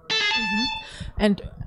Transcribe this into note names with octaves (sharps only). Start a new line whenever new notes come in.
A4
G#4
A5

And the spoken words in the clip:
Mm-hmm. And